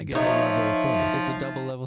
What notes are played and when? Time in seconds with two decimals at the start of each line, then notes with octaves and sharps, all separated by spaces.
0.15 F3 D#4 C#5 E5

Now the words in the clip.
a double it. level thing. It's a double level